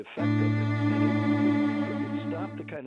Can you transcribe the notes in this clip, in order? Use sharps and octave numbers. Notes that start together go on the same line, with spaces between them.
A2 D4